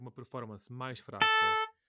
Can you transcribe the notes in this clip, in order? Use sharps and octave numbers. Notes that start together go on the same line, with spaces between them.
A4